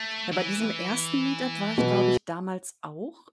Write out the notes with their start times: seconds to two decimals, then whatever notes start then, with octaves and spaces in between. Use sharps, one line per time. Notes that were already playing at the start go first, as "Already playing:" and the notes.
Already playing: A3
0.33 E3
1.78 B2 F#3 B3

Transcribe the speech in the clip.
Ja, bei diesem ja. ersten Meetup war ich, glaube ich, damals auch.